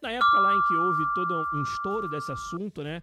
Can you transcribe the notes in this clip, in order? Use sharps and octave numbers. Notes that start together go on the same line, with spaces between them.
D6 F6